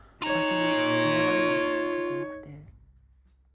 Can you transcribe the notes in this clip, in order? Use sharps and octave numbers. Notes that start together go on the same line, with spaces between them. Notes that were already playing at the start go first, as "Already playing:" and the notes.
D#4 F4 C#5 A#5